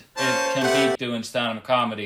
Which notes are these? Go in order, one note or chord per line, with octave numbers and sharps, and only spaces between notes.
A#3 C#4 C5 A5
A3 C4 G4 B4 F#5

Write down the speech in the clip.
it can be doing stand-up comedy.